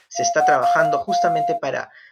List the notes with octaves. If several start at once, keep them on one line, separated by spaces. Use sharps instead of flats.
F5
F#5
F5
E5
F5
F5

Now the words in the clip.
se está trabajando justamente para